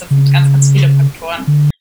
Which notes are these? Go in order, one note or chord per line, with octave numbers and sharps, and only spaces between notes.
C#3
D3